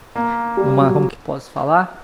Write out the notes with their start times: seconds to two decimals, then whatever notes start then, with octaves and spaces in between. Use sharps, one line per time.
0.16 A#3
0.57 G3
0.78 F#3